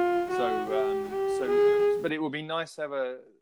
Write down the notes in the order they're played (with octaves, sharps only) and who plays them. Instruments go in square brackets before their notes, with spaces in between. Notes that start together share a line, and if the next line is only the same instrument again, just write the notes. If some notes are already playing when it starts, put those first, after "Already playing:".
Already playing: [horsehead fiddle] F4
F#4
G4
G4
G#4